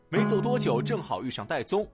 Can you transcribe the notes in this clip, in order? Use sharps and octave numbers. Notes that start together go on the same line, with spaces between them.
D2 G#3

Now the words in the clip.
没走多久，正好遇上戴宗。